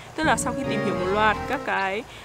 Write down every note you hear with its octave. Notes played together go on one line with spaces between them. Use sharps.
A#1 E2 D3 C#5
A#2 C#3 G3 G4 A#4 D#5 F5 A#5
E1 D2 G#4 C5 B5
C4 A#4 E5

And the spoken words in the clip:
Tức là sau khi tìm hiểu một loạt các cái